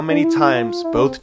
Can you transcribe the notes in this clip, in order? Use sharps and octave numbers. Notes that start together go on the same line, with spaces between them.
D4
E4
F4
E4
D4
C4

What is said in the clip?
many times both